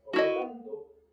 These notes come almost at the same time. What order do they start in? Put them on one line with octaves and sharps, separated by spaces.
F#4 E4 D#5